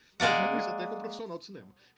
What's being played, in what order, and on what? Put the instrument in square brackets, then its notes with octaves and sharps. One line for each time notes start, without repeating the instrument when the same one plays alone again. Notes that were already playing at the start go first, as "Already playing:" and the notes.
[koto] G#3 A#3 D5 F#5